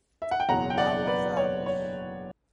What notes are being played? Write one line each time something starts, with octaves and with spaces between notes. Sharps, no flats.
E5
F#5
G5
F#1 E2 B2 F#3 F#5 A#5
G5
D5 F#5
B4 D5
C#5
C#5